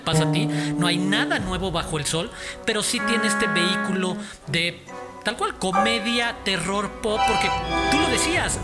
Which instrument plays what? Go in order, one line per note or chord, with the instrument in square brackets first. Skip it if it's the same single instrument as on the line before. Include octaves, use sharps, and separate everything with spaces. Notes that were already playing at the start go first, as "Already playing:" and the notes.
[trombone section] D3 [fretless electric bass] D#3
[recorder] G#3 [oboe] C#4
[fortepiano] C#5 G5 D6
[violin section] G5 B5 E6 F#6
E4 G4 D6 G#6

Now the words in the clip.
pasa a ti, no hay nada nuevo bajo el sol, pero sí tiene este vehículo de tal cual comedia, terror pop, porque tú lo decías,